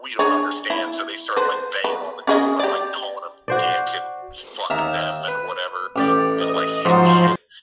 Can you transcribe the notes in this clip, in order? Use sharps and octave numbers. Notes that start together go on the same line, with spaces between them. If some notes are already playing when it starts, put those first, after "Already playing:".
D4 G#4 C#5
E4
B4 C5
B4
C#4 G#4 D#5
G4 D5
F#4 C5 D5
D#2 E5 A#5
B4
A1 G4 D5
D#5
G#2 F3 F#3 C5